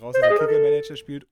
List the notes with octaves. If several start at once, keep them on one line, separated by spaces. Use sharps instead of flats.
C5
D#5
G#4
A#4
A4